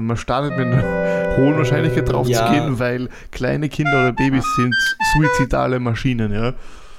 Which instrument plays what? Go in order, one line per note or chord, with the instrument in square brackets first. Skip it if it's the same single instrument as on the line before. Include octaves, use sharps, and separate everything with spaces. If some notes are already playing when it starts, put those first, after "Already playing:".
[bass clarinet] F3 [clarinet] D#5
[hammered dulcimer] G3 C4 [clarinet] B4
[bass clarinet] B2 [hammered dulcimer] E5
[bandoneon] F5
A5
D#2
D#6
G6
A5
B4